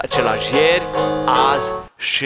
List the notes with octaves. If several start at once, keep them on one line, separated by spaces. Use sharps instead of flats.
G#2 D#3 G#3 B3 C#5
G#2 D#3 G#3 B3 B4
G#2 D#3 G#3 B3 C#5
A2 F#3 A3 B4
C#5